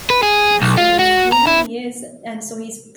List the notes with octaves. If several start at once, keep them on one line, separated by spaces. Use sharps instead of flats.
B4
G#4
B1
F4
F#4
A#5
E4